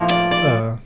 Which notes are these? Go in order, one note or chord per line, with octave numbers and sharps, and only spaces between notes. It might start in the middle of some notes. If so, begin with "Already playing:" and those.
Already playing: A2 F3 A#3
D5
D5